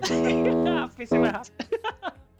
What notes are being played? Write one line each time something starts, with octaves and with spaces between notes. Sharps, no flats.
E2
E2